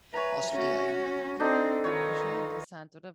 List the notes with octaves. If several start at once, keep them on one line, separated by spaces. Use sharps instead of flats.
B4 C#5 E5 G#5 A#5
C#4 F#4
C4 D4 D#4 A4
D#3 D#4 F4 B4 C#5